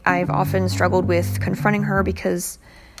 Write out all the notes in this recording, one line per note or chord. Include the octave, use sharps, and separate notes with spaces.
D3 C#4
D4
D3 C#4
G2
G2
C#4
D3 B3
G2
G2
D3
D3
D3
E2 A3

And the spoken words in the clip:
I've often struggled with confronting her because